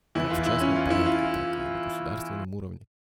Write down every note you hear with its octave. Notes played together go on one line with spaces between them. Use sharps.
E2 E3 E4
F4
E4
C#4
F4
E4
F4